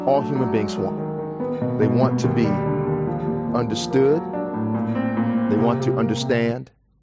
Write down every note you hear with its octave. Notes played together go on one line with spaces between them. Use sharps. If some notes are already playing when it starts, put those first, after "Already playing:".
Already playing: F#3 D4
A3
F#3
G#3
D#3
D#3
D#3
B3
B2
B2
B2
D#2
G3
D3
D#2
F3
A#2
A#2
F3
A#3
F#3
D4
A2
A#2
C4
A#2
C4
C3
C3
A#3
C3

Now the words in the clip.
All human beings want. They want to be understood. They want to understand